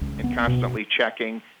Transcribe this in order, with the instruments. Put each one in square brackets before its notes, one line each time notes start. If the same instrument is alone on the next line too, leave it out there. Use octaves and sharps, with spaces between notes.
[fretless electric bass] C#2
B3
B2